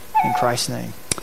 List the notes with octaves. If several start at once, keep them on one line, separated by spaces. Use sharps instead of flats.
A5
F#5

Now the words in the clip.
in Christ's name.